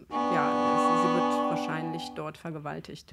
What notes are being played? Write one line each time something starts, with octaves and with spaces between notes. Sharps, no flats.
B3 D4 G5 G#5 C#6